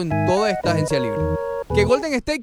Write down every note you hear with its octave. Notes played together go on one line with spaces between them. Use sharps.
G#2 D#3 E5 G#5
D#5 F#5
G#2 D#3 B4 D#5
A#4 C#5
E2 D#3
E2 B2 G#4 B4
G#4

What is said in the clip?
en toda esta agencia libre. ¿Que Golden State